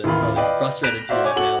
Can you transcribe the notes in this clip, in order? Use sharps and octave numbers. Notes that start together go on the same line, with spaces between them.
A1 D#2 D#3 F4 B5
B4 D5 D#5 F5 G5
F#6 G6 A#6 B6 D7 F7
F#4 C5 D5 E5 F5
C#5 G#5 D6 G#6
F#4 A4 C#6 F#7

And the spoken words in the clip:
are probably frustrated to you right now.